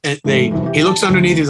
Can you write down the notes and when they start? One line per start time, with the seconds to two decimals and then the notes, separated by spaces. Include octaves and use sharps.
0.24 G#2 E3 G#3 A3
0.51 F2 C3 D#3 E3 G3
0.64 E3 G4
0.87 A5
1.09 D2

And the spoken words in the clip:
eh, they he looks underneath. He's